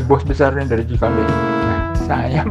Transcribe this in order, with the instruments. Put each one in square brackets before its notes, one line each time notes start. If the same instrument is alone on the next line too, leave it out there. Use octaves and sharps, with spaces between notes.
[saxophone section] A2 C#3 A#3 [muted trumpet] E4